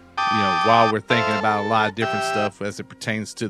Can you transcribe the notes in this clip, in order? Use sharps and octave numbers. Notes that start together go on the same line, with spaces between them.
G5 A5 D6 D#6
A4 C5 E5 F5
A4
G4 E5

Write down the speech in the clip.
you know, while we're thinking about a lot of different stuff as it pertains to